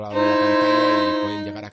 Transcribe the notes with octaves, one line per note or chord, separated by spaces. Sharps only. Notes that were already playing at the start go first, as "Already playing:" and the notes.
D#4 E4 C5 C6